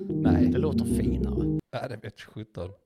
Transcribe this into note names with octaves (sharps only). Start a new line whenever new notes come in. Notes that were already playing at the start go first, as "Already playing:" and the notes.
Already playing: G3
D#3
F2
F2
G3
A#2
C2
C2
G#3
D#3